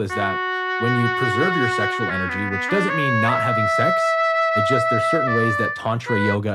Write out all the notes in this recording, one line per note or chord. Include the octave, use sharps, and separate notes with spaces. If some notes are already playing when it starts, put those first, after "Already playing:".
F#4
C#4
B3
B3
D4
C#5
E5
D5
B4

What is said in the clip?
is that when you preserve your sexual energy, which doesn't mean not having sex, it just there's certain ways that tantra yoga